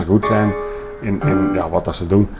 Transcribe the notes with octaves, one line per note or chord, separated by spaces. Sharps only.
G#3 D5 C#6
G2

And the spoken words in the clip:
ze goed zijn in, Ja. in ja, wat dat ze doen.